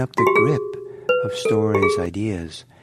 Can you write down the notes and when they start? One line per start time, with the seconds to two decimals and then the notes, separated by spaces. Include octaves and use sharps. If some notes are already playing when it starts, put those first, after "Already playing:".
0.18 F#4
0.27 G4
0.36 G#4
1.09 B4
1.45 A4
1.75 G4
1.82 G#4